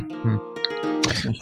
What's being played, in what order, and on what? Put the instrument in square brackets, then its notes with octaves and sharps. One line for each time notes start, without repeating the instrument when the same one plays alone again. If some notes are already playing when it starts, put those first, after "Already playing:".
Already playing: [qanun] D#4
F3 A#3
A#4
G#4
F3 A#3 D#4 G4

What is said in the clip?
Nicht.